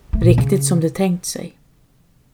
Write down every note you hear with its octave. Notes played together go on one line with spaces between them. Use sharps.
A3
A#2
A#3
C#3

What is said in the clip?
riktigt som det tänkt sig.